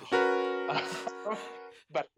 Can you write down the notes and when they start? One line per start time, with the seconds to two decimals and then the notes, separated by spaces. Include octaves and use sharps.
0.12 C#4 F#4 A#4 B4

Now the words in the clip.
for sure. but